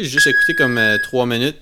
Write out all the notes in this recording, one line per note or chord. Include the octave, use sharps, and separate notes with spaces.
G#6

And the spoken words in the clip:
j'ai juste écouté comme euh, trois minutes